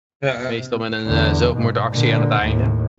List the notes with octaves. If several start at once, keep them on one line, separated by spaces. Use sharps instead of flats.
E2 D3
G#2 B2
A#2 D3
D#2 A2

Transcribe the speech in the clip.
Ja, Meestal met een uh, zelfmoordactie aan het einde.